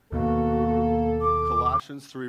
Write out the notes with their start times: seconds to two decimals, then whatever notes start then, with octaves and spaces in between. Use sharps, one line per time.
0.12 D#2 B2 A#3 F#4 A4
1.21 D6